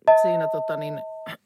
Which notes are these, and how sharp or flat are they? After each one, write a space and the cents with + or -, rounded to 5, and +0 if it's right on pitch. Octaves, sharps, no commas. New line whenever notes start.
D#5 +45 A5 +30